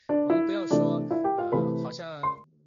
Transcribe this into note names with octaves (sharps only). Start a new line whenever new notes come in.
D4 D5
E4 E5
C3 E3 A3 D4 D5
E4 E5
G4 G5
F4 F5
C3 E3 A3 B4 B5
C6